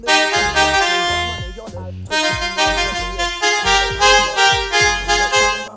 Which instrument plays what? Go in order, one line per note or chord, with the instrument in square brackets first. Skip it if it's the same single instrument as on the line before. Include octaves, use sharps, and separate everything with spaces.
[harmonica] D#4 G4
F4 G#4
D#4 G4
G4
F4
D#4
F4
F4
D#4 G4
F4
F4
F4
F4 G#4
G4 A#4
G#4 C5
G4 A#4
F4 G#4
F4 G#4
G#4 C5